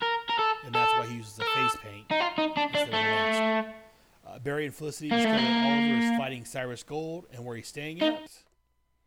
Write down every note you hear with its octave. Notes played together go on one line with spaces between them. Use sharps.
A#4
A#4
A4
A4
A#4
A4
D#4
F4
D#4
D4
D4
A3
A#3
A3
A#3
D#4